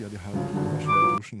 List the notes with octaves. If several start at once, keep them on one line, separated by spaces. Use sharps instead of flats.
D2 C#3 F3
G#1 G2 D3
B4 B5 C6 D6
A#2 E3 F#3